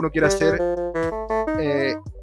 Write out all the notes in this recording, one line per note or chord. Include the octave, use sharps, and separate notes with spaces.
G3
G3
F3
F3
E3
A3
A3
D#4
D4
E4
D#4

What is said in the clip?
uno quiere hacer eh,